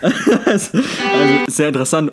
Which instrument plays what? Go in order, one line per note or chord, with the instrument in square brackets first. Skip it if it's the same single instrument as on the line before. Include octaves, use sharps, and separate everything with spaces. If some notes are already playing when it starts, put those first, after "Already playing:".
[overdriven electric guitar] B3 [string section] G4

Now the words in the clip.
also, also, sehr interessant.